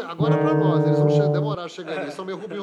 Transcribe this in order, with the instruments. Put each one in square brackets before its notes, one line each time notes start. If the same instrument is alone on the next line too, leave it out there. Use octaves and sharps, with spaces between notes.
[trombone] D3 [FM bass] D#3